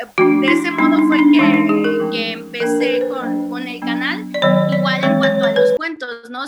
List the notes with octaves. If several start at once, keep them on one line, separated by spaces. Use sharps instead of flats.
F3 A3 D4 F#4
E4
G3 B3 D4 D#4
D#4
D#4
D4
E3 G#3 C#4 D#4
D#4
G#4
A#4
F3 A3 C#4
F3 A#3 D4 A#4
B4
B4
C5
F#3 A#3 D4
F#3 B3 D4
D5
D#3 F#3 B3 C#5
D5
E3 G#3 C4 C#5
C#5
C#5
B4